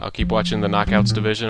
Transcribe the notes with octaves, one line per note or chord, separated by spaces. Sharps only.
F3
G3
A#2
A2